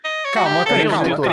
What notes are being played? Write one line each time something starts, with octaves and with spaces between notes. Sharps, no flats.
D#5
C#5
F#4
G4
A4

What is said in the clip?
Calma, peraí. Tem calma, calma.